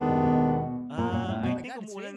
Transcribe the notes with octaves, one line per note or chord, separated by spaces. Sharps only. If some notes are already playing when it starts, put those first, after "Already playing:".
Already playing: D#2 D#3 G#3 B3 D4
B2
C3
B2
A#2
A#2
A2
B2